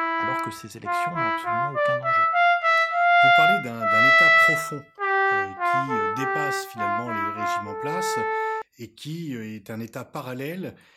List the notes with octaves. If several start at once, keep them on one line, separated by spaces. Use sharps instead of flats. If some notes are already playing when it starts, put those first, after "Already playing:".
Already playing: E4
F4
E4
F4
D5
E5
F5
E5
F5
E5
G4
F4
A4
G4
F4
E4
F4
A4